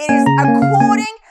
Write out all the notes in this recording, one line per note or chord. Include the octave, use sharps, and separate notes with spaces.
A#3 C#4 G#5
C#3 A#5
A#3 C#4 G#5
C#3 F5
A#3 C#4 G#5